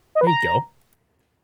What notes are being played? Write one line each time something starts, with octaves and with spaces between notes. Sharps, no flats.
D#5
B4
A#5